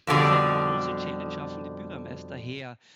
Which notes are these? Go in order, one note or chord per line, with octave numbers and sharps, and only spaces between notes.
F2 B2 D3 G3